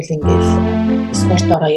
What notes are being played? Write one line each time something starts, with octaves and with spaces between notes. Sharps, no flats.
F2 A3
C4
G2 E4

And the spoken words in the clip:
л ингээд спортоороо